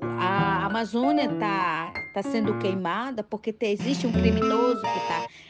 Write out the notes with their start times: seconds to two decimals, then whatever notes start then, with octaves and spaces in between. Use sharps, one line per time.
0.02 A#2
0.38 E2
0.70 F#6
1.03 F5
1.17 D4
1.29 E3
1.60 C6
1.95 C7
2.24 C#4
2.44 A#2
3.80 F3 G3
4.14 E2 F#3 A3
4.42 C4 E6
4.84 G#4 A#4 D5 F5 G#5 A#5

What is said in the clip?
a Amazônia está tá sendo queimada porque te, existe um criminoso que está